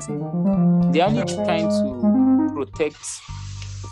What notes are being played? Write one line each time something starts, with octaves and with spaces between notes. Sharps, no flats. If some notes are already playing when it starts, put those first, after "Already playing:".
D3
D#3
F3
G3
F3
D3
G3
F3
G#3
G#3
C4
C4
D#4